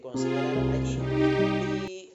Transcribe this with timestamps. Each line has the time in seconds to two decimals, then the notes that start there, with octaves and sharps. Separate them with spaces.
0.14 C3 F4 G#4
0.55 C2
0.96 C2 D#4 G4
1.38 G3